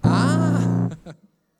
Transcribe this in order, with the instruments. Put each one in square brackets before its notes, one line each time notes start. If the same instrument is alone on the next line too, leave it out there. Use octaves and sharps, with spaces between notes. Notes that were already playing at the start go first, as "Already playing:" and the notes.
[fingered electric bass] A#2 F3 A#3 C4